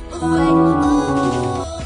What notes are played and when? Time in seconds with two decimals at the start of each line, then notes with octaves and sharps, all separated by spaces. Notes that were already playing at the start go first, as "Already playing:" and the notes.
0.21 E3 B3
0.38 C#4
0.47 E3
0.55 G4
0.72 D3 B4
0.90 B4
0.98 C#3
1.08 C#5
1.25 B2